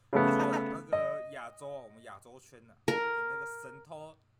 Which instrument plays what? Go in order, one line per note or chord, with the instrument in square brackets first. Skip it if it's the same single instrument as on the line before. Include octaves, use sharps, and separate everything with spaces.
[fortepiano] C#3 A3 B3
D#5
[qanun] A#4